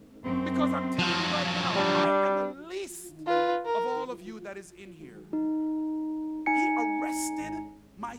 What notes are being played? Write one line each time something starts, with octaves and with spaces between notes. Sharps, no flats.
F#2 C4
F3 F#3
G3 D4
F4 B4
A#4
D#4
D#4 G#5 C#7